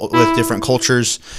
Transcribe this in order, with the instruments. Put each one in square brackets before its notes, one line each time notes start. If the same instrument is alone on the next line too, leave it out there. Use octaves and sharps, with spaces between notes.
[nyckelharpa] E4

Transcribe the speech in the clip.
with different cultures.